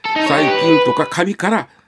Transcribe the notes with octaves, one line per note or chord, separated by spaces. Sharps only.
A4
D#4
C#5
G4
B4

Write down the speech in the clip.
細菌とかカビから、